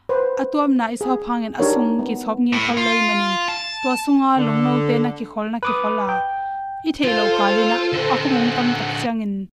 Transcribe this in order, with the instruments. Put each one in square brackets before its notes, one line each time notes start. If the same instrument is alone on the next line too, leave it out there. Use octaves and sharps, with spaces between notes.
[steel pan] B4 C5
G#4
D4 D#4 G4 A#4 C#5
B3
[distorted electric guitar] A2
F4
A5
[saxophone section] D3
[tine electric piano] B4 D6 D#6
G5
[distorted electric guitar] F4 F5 [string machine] A4 C5
[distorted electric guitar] D3 C4
[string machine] F#5